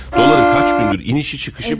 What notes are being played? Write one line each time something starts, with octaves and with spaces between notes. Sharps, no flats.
D4 F4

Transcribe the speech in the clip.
Doların kaç gündür inişi çıkışı Evet.